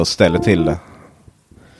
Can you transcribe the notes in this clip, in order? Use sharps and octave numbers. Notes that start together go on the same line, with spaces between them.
A4
F4
E4
F4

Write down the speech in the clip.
och ställer till det.